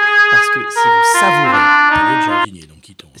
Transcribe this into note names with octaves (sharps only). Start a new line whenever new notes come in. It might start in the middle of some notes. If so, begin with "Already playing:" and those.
Already playing: G#4
A#4
F4
C4
D4
D#4
F4